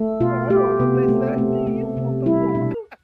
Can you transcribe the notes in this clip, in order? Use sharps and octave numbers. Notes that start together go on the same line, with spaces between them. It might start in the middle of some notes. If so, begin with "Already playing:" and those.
Already playing: A3
B2 F4
A3 G4
C3 B3
A3 C4
A3 C4
A3
C3
G3 E4
B2 D4